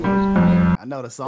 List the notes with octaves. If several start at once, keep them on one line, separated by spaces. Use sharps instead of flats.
G3
F2